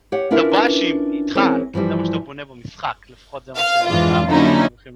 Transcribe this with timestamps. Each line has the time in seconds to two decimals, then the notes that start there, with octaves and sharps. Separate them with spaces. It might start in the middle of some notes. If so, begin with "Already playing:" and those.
0.12 G4 C#5 F#5
0.31 C#4 D4 E4 F4 A#4 B4
1.35 E3 G#3 C4 C#4 G#4 A#4
1.74 G2 E3 F3 G3
3.57 F5
3.89 F2 G#2 E3 G#3 D4 F4
4.26 D3 F#3 A#3 C#4 D#4 E4